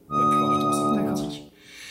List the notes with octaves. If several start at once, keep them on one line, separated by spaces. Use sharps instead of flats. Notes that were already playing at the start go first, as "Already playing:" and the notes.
D2 D#6